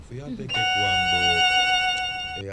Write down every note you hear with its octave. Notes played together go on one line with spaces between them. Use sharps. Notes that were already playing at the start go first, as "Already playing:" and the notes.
F#5 F7